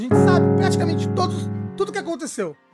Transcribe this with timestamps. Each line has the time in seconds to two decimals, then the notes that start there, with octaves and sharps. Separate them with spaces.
0.11 G#2 C#3 F#3